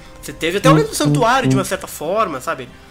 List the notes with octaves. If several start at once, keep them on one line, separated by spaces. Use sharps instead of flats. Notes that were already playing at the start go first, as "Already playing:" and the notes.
D#3
D3
C3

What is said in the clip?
Você teve até o do Santuário, de uma certa forma, sabe?